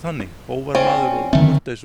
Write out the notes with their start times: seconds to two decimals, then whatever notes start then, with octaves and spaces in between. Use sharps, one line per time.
0.75 C4 C#4 D5
1.33 D3 D#3 A3 C4